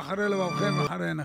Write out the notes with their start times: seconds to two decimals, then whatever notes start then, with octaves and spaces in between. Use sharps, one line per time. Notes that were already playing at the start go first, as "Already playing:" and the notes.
0.25 D3 F#3 A3 D6